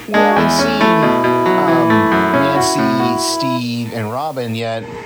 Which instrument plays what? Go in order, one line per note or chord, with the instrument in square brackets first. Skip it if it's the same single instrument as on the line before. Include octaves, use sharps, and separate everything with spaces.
[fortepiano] G#3 [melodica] D4
[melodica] F#4
[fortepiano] E2 [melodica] E4
[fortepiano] C#4
[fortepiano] A3 [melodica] E4
[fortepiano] B2
B2
F#3
E3
A3
F#2
C#4
F#4
A2
F#4